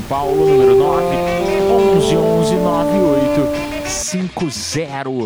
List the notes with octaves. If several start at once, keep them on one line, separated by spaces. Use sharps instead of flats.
G4
F3
G3
A3
D4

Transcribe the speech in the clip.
Paulo número 9 11 11 98 50.